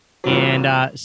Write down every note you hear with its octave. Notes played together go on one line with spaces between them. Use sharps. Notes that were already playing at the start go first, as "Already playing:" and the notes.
G2 A#2 E3 F#3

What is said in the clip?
and uh,